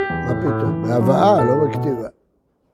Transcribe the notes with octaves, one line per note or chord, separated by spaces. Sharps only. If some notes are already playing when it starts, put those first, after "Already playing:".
Already playing: G4
E2
A2
A2
E3
A2
F#3
A2
A2 A4
A2
B2